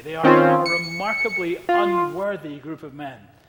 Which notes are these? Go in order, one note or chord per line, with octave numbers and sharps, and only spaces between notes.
D#3 C4 C#4 F4
C#7
F4